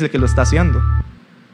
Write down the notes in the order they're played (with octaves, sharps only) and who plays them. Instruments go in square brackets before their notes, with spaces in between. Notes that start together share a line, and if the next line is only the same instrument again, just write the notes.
[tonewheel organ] D2 A2